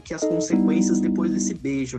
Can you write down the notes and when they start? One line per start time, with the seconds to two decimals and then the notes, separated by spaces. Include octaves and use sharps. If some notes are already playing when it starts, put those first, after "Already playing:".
0.22 D#4 A4 D#5
0.52 G3 B3 D#4 E4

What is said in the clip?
que as consequências depois desse beijo,